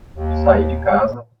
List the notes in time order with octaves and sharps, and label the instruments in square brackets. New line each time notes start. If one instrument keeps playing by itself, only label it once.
[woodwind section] D#2